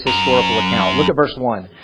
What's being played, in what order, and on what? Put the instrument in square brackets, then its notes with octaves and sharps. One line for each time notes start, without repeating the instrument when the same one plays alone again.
[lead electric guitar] F#2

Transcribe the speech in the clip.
historical account. Look at verse 1.